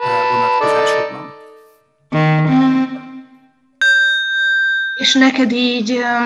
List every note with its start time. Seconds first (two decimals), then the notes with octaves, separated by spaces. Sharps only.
0.01 B4 A5
0.61 D#4 A4 D5
2.13 D#3
2.49 C4
3.81 G6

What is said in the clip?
vonatkozásokban. És neked így,